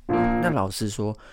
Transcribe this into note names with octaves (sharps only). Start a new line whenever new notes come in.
A#1 A#2 F3 A#3 F4